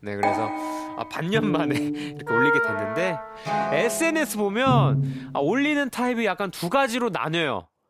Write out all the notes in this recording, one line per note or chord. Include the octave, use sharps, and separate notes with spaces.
D#4 D#5 G5 B5
D3
A#4
A3
E3 F3 G#3 F#4 G#4 C5
C#3 B3 C4